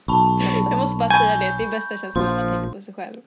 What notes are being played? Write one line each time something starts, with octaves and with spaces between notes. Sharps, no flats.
B1 A5 B5 C#6
G#5 B5 C#6 G6
A#1 F3 C6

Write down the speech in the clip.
Jag måste bara säga det det är bästa känslan när man tänker på sig själv